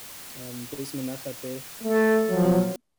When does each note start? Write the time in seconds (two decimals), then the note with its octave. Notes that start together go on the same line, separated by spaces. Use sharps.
1.83 A3 A4
2.29 F3 F#3